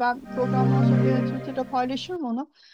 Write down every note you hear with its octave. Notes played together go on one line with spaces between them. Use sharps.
C3 G3 A#3 D#5 G5
D5 F5
C5 D#5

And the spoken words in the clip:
Ben programdan sonra gene Twitter'da paylaşırım onu.